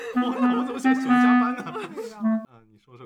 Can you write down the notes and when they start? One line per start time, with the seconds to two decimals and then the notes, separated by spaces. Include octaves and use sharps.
0.16 B3
0.40 B3
0.85 C4
1.08 B3
2.22 A3